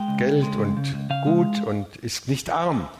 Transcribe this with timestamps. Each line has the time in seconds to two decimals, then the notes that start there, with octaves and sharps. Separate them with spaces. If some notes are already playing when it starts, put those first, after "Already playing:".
Already playing: G#3 G5
0.08 C#2
0.25 C#2
0.43 G#3
0.59 C#2
0.77 C#3
0.94 C#2
1.10 C#3 F5
1.27 G#3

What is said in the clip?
Geld und gut und ist nicht arm.